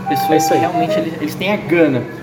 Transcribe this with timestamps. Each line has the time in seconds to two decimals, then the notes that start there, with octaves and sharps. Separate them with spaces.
0.06 G5
0.73 F5
0.88 D#5